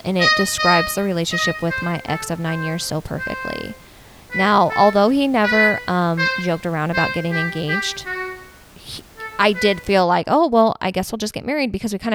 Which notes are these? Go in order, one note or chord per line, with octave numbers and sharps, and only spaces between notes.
D#5
D#5
D#5
C5
A4
C5
C5
B4
A4
B4
C5
C5
G4
G4
F#4
A4
B4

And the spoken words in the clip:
And it describes the relationship with my ex of nine years so perfectly. Now, although he never um, joked around about getting engaged, he, I did feel like, oh, well, I guess we'll just get married because we kind